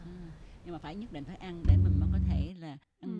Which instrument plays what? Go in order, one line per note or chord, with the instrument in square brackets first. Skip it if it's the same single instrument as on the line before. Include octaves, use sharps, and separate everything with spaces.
[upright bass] C#2 F#2